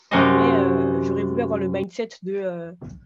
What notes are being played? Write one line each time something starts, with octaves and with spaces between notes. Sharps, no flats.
F#2 C3 C#4 C5 D#5